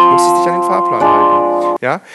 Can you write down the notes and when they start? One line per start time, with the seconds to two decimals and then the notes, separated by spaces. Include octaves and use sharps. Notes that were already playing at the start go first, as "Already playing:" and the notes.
Already playing: F3 C4 F4 C5
1.00 G#3 D4 F4 D5